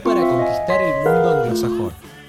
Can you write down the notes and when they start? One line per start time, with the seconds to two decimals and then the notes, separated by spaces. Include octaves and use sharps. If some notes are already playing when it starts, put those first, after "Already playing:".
0.05 C4 F4 C6 C#6
0.21 C5 E5 F5
0.39 D#5 G#5
0.69 C#5 D#5 C6 B6
1.06 G#4 A#4 B4 F5 F#5
1.48 A3 F4